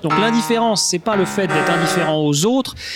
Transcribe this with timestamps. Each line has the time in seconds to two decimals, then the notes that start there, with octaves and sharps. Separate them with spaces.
0.10 D#3 E6
1.12 C#2
1.48 D#3 F#3 G3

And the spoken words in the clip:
Donc l'indifférence, c'est pas le fait d'être indifférent aux autres,